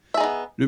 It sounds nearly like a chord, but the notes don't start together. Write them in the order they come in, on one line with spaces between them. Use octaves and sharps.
E5 G#4 D#4 B3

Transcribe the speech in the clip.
Le